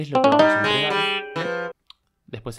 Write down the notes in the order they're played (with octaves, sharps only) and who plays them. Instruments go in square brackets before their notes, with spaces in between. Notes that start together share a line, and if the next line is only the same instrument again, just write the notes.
[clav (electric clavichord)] C4
C#4
D4
[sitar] G3 [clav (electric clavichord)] D#4
[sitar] G#3
G3
E3
F3